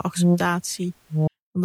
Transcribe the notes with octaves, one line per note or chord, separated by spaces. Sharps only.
F3
D#3